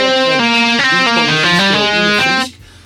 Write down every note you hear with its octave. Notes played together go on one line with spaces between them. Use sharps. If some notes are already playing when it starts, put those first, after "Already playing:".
Already playing: C4
A#3
C#4
C4
A#3
D#3
F3
G3
G#3
C4